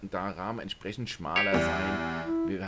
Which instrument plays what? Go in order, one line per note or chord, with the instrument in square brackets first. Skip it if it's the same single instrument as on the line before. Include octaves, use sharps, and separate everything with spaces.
[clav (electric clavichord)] G4 C#5
[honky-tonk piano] E2 G3
[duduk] E4